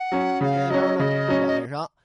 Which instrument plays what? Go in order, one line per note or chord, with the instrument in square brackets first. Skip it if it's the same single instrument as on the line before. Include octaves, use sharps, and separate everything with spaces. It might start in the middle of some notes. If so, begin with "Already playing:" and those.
Already playing: [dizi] F#5
[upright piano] F#3 C#4
[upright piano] C#3 [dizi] F#5
[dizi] F5
[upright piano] F#3 C#4 [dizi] D#5
[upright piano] C#3 [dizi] D#5
[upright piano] F#3 C#4
[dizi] D#5